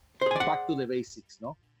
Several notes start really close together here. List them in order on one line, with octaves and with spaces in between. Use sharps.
C5 G#4 G#5 D5 F#5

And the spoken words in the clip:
back to the basics, ¿no?